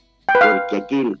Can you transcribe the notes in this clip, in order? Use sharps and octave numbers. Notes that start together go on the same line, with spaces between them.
G5
B4
F5